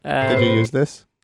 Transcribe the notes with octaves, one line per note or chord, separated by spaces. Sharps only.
A2 C5
B4
C5